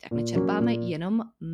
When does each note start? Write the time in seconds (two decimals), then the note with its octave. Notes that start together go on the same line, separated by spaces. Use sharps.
0.11 A#2
0.36 F#3 A#3 C#4
0.60 A#2